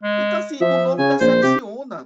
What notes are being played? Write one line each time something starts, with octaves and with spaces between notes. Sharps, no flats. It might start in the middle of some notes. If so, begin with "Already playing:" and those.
G#3
F3 E5
C#3 G#5
A#1 C5
C3 G4